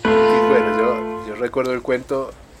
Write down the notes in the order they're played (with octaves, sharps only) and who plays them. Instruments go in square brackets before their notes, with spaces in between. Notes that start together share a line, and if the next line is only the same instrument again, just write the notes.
[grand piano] A3 [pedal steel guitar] F4 B4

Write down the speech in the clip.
Y bueno, yo, yo recuerdo el cuento